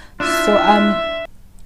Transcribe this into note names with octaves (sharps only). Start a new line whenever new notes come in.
D4 E4 F4 E5